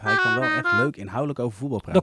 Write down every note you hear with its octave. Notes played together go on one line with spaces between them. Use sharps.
G4
F#4
D#4
F4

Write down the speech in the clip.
Hij kan wel echt leuk inhoudelijk over voetbal praten.